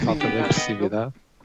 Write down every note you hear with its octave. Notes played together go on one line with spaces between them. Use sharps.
B3 G4
G3 A#3 G4
B3 G#4 D#5